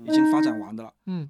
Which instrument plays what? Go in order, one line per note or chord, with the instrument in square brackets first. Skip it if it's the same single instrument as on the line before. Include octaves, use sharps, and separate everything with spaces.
[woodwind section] D#4